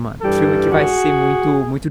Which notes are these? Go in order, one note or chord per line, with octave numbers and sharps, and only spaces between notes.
G2 E3 G3 G4 A4
F#4 G#4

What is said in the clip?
mano. Filme que vai ser muito muito